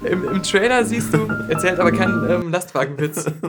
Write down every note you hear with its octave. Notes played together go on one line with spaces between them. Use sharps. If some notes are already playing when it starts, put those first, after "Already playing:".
Already playing: A#2 G3 D4 C6
F6
E6
A2 G3 D4
F6
E6
A2 G3 A#3 D6
F6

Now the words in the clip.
Im, Im Trailer siehst du, erzählt aber keinen ähm, Lastwagenwitz.